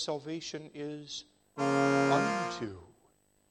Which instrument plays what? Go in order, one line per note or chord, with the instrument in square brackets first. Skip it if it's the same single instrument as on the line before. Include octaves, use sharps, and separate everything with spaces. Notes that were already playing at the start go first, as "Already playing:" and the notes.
[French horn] C#3 [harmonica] F3 A#3 F4